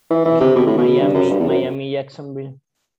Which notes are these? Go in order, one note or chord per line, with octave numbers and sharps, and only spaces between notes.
E3
E3
C3
B2
A2
B2
G2
F#2
G2
E2
F#2